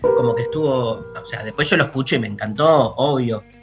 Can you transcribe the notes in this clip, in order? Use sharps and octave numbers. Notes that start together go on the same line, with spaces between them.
G4 A#4 B4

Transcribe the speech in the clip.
como que estuvo, o sea, después yo lo escuché y me encantó, obvio,